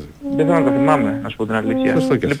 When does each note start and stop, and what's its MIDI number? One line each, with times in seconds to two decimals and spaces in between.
0.23 1.21 61
1.64 2.15 60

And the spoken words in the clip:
Δεν θέλω να τα θυμάμαι, να σου πω την αλήθεια. Σωστό και αυτό.